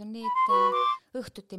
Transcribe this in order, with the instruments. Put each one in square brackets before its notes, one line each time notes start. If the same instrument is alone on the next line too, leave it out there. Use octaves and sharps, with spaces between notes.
[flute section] B5
C6
F#4 B4 B5 C#6
C6 D6